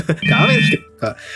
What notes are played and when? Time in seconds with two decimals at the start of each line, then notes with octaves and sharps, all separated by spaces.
0.22 G3
0.26 D#3
0.29 D3
0.32 A3